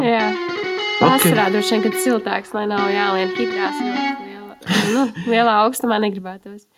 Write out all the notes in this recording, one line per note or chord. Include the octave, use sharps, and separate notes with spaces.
F#4
F4
F4
G#4
F#4
G#4
F#4
F#4
F#4
F#4
F#4
D4
B3
C#4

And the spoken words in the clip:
Jā. Ok. Vasarā droši vien, kad siltāks, lai nav jālien hidrās ļoti liela, nu, lielā augstumā negribētos.